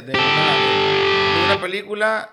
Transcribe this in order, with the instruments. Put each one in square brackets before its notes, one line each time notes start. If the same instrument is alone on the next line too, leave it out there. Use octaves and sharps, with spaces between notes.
[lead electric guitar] G4 A4